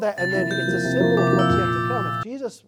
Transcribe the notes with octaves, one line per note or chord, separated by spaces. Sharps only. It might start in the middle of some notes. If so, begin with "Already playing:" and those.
C3 A6
F3 A#3 E4
C3 G6
F3 A#3 E4
C3
F3 A#3 E4
C3 D6
D6
F3 A#3 E4
E6
A#2 E6